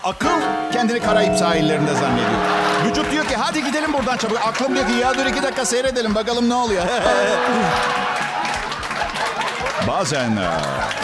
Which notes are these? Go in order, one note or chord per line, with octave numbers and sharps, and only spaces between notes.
F#3 D#4 G#4 A4 E5
F#4 C5 F5 G5
F4 F#4
D2 G#2 F#3 B4 E5 F5
F#4
B3 F#5 G#5